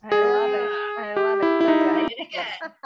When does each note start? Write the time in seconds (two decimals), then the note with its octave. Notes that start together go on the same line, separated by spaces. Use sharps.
0.12 G#4
1.16 G4
1.42 E4
1.61 E4
1.68 D#4